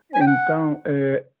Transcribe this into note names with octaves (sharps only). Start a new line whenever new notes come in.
G#5
G5
F#5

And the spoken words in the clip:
Então, eh,